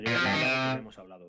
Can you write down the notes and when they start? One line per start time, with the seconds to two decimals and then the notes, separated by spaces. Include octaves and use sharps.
0.07 A#2
0.15 F3
0.24 G2
0.33 D#3
0.42 C3